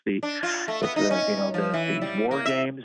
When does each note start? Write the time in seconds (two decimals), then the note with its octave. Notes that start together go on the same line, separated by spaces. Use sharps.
0.23 D4
0.43 F4
0.68 A3
0.83 B3
0.96 D#4
1.11 C#4
1.54 F3
1.74 E3
2.01 G3
2.31 A#3
2.46 E5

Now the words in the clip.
the, it's the you know the these war games